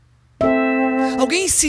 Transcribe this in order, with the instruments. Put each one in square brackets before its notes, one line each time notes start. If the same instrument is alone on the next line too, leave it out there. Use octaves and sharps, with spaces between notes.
[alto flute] C4 [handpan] A4 E5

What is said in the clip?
Alguém se